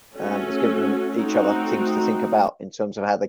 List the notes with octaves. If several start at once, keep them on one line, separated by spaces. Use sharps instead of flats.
A3 C#4 F#4 A4
A3 C4 D#4 F#4